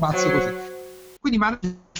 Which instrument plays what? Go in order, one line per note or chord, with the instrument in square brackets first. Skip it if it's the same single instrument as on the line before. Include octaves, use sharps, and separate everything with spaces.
[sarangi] F#3 [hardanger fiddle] C5